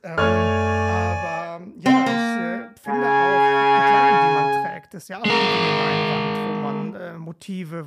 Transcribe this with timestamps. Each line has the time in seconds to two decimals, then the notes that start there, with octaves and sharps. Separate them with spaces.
0.18 F#2 A3 C#5 D5 G#5 F6
1.86 C4
2.06 A#3
2.87 C#3 G#5
5.25 G#3 A#4